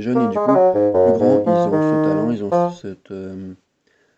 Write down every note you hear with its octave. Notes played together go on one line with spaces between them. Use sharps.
A#3
G#3
G#3
F#3
G#2
F#2
G#2
F3
D#3
F3